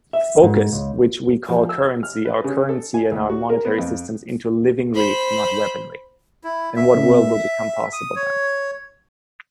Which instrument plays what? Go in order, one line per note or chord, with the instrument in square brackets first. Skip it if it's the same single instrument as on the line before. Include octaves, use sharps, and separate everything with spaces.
[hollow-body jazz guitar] E5
G#2
C#2
[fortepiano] F3
E6
F6
B4
C#3
A4
G#5
D2
F#4
A#4
B3
F2
[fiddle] C5 B5
[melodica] E4
E5
D#6
C#5